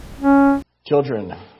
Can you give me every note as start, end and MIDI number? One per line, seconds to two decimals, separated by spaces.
0.22 0.54 61